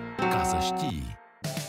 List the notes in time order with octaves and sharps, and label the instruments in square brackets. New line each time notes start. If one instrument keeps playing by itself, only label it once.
[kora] F#3 C4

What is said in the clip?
Ca să știi...